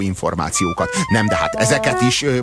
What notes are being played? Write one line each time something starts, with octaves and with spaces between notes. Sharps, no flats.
D6
B4
C6
A#5
E5
A3
F#4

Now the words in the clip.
információkat. Nem, de hát ezeket is,